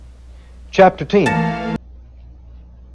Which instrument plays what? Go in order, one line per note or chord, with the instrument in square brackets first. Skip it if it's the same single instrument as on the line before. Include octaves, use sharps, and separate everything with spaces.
[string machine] E3 A3 F5 [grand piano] A#3 A#6 C#7 [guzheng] A5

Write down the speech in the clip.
chapter 10.